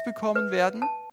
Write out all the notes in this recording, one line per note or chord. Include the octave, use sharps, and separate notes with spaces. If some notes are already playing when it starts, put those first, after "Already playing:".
Already playing: E5
B4
A5